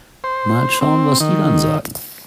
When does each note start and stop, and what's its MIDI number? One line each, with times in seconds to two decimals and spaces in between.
0.24 0.79 72
0.81 1.18 60
1.20 1.78 51